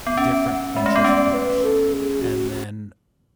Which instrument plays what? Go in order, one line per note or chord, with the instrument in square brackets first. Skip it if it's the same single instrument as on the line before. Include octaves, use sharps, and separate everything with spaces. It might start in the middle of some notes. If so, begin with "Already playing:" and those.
[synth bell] B3
[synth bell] C#4 [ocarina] E5
[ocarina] F#5
[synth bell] G#3 [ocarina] E5
[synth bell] A3
B3
[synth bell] C#4 [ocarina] D5
[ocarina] B4
A4
G#4
F#4